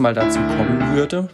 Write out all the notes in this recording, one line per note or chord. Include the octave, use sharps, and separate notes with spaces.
D2 E4
D2
D#3
C3
D2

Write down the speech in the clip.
mal dazu kommen würde,